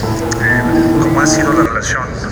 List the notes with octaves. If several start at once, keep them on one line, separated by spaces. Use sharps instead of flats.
A2
A#2
B2
E3
D#3
D3
D#3
E3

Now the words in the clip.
eh, como ha sido la relación